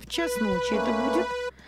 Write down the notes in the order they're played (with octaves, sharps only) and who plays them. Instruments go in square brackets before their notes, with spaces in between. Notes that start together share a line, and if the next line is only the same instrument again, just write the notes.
[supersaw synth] B4
[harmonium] A3 A#3 C#4